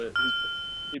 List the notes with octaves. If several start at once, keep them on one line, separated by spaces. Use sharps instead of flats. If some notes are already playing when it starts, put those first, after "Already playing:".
F6